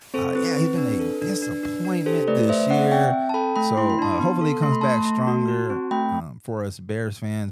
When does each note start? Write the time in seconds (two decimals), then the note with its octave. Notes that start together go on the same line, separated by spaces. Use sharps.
0.14 C4 A4 C5
0.35 C4 B4
0.56 C4 B4
0.78 D4
1.00 A4
1.22 D4
1.42 D4
1.64 D4
1.85 D4
2.06 G4 A4 C5
2.27 A3 B4 D5
2.49 A3 C5 E5
2.60 E5
2.70 C4 D5 F#5
2.91 C4 E5 G5
3.13 C4
3.29 A5
3.34 A4 G5 B5
3.56 A3 G5 B5
3.77 E4 C6
3.90 B5
3.99 D4 A5 C6
4.20 B3
4.41 A4
4.62 A3 C6
4.72 B5
4.81 A3 A5 C6
5.05 A3
5.27 F#4
5.48 F#4
5.70 C4
5.91 A3 G5 B5